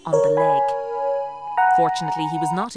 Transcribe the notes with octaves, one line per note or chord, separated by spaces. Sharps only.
A#4 C#5
G#5 B5
F#5 A#5